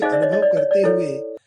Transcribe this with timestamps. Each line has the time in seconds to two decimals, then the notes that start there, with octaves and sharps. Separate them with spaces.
0.02 D#4 G#4 C5 D#5 F5
0.12 D5 E5
0.22 C#5 D#5
0.32 C#5 D#5
0.42 D5
0.57 C#5
0.71 D5
0.84 E4 A4 C#5